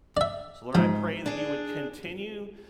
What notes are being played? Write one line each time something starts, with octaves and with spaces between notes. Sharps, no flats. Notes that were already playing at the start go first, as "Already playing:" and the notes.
D5 E5
G#2 F3
D4 G#4